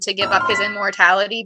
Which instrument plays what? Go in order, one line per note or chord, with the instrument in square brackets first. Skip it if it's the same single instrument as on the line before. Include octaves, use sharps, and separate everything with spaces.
[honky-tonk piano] E6
F6
C6
B6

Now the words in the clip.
to give up his immortality